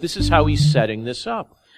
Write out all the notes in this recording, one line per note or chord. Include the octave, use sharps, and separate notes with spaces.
G1 D4
D3 D#3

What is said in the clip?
this is how he's setting this up.